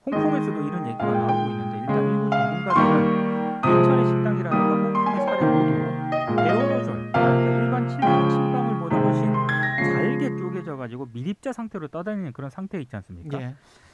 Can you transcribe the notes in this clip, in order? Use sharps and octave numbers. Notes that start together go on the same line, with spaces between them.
D#3 G#3 D#5
A#2 G#3 F5
G5
G5
C#3 G#3
F5
C6
D#3 G3 A#3 C#6
C3 F3 G#3 D#6
D#3 G3 A#3 D#6
C6
G#5
C#5
C5
C3 D#3 A#3
D#5
A#2 G#3
F5
D#5
C#5
D#5
C3 F3 A#3 F5
C#3 F3 G#3 G5
C3 D#3 G#3
C6
G#6
A#6
C#3 F3 G#3 C7